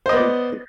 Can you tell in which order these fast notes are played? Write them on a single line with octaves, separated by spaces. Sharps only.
C5 D#5 B3 D5